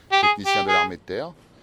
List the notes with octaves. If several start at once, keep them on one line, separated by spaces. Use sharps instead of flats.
G4
G#4
G4
G#4